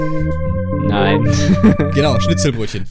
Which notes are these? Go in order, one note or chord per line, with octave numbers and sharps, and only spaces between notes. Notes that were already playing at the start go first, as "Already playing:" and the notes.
Already playing: D#3 C5
D#2
F#2
D3
D3 G4
A4
A#4
C5
F#2 D5
F#2
F#2
F#2